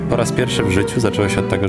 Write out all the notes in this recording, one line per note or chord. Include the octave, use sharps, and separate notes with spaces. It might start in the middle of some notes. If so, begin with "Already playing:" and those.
Already playing: C#2 C#3 E3 G3
E4
C#2 B2 F#3 B3 A#4
A#1 A#2 G3 B3 B4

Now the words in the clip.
po raz pierwszy w życiu zaczęło się od tego,